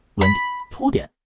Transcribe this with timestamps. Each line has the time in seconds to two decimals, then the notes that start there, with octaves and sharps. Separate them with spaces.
0.21 B5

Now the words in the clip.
纹理凸点